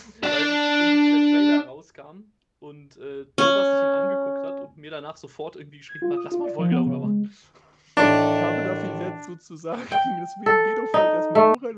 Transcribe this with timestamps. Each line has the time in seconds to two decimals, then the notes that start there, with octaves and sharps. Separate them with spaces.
0.23 D4 D5
3.38 C#4
5.89 G#6
6.02 F4
6.17 D#6
6.32 F4
6.44 D5
6.59 F3
6.71 B3
6.86 C#3
7.04 G#3
7.97 A1 D#3 D4
9.92 G5
10.46 A4
10.94 D#4
11.35 A3